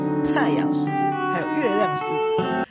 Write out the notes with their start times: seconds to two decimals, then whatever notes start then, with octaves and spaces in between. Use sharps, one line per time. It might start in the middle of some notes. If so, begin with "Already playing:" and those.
Already playing: D3 F#3 C4 D#4
0.87 G4
1.12 F#4
1.38 D#4
1.63 F#4
2.01 A4
2.38 F#3 A3 C4